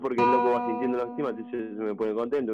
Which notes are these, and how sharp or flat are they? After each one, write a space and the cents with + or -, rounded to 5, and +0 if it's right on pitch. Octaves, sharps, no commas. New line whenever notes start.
B3 -30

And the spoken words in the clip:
porque el loco va sintiendo los temas, entonces eso me pone contento,